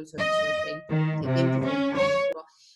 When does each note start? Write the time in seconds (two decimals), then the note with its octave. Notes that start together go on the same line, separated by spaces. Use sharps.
0.18 D#5
0.90 D#3
1.23 C3
1.64 C#4
1.97 C#5